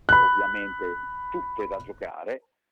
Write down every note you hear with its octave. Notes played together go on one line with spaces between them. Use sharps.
B5 F#6